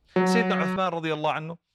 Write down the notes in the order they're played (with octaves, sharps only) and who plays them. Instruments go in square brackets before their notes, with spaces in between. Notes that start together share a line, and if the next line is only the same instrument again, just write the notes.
[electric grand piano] F#3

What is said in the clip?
سيدنا عثمان رضي الله عنه